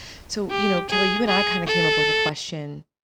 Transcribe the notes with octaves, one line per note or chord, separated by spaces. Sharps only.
G4
G#4
G#4
A4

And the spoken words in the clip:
So you know, Kelly, you and I kind of came up with a question